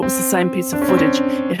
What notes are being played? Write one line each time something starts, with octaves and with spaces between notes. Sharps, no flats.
C4
D4
C#4
C4
C#4